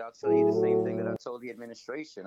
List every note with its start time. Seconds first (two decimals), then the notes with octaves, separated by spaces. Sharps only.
0.24 A2 F#3 E4 G#4
0.52 F#4 A4